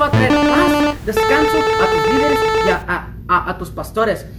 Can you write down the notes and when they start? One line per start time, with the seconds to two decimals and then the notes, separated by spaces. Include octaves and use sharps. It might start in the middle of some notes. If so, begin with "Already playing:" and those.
0.13 A2
0.30 D4
1.17 A4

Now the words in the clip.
va a traer paz, descanso a tus líderes y a, a- a- a tus pastores.